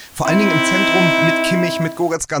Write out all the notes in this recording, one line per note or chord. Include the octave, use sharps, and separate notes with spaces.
C4 D#4 E4